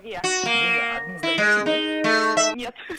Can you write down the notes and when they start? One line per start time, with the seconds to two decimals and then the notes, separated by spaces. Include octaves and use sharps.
0.24 F#4
0.46 A#3
1.23 E4
1.38 G#3
1.66 D#4
2.04 A3
2.37 E5